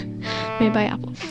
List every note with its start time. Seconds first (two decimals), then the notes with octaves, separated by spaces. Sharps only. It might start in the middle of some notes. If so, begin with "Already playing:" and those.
Already playing: A2 F#3 D4
0.25 A3
0.61 B2 B3 D4